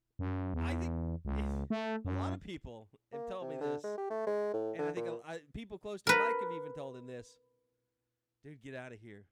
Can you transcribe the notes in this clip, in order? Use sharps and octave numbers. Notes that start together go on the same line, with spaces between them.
F#2
E2
C#2
A3
F#2
A#3
C3
D3
G#3
G4
A3
G#3
A2
D3
A#2
A#4 B4